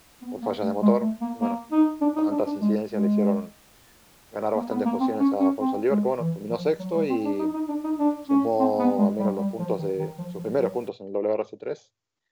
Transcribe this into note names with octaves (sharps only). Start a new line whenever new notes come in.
B3
A#3
A3
G#3
A3
A#3
A#3
D#4
D4
D#4
D4
D4
G#3
G#3
A#3
B3
A#3
C4
C#4
C#4
C4
G#3
E3
F3
F#3
G3
C4
D4
D#4
D#4
D4
D#4
D4
C#4
C4
B3
G#3
G3
G3
F3
D#3
D#3
F3
F3
F#3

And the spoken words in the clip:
fallas de motor, y bueno, tantas incidencias le hicieron ganar bastantes posiciones a Fausto Aldívar, que bueno, terminó sexto y sumó al menos los puntos de sus primeros puntos en el WRC3.